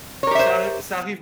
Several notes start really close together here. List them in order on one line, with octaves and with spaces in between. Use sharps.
C#5 A#4 G4 E5 C5